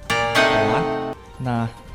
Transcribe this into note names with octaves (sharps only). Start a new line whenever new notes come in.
A#2 D5 A#5
C3 A3 C4 D#4 D#5 F#5